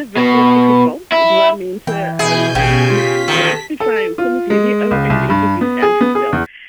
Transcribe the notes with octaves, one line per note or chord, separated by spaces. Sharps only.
B2
E4
E3 G5
B2 E4 G#4 G#5 G6
A1 C#3 G4
F4 B6
E2 D#3 A4
A4
F4
G#3
C#2
C2
G2
B3
G#4
B3
G#4
E2